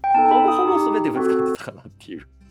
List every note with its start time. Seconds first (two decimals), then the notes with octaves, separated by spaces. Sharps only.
0.04 G5
0.14 B3 D#4 A4 A5
0.31 B5
0.48 D#6
0.65 D#4 G4
1.16 C4 F#4 A4